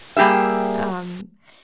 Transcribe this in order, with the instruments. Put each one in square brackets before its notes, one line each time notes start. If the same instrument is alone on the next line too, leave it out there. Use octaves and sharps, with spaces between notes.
[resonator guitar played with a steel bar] G3 A#3 G4 G#4 E5